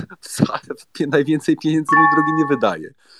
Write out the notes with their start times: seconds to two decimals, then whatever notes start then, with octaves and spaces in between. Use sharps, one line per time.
1.89 C#6
1.93 A6
1.96 G#5